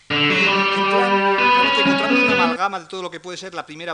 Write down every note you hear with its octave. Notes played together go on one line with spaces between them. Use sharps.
D3
F#3
G3
B3
C#4
C#4
B3
B3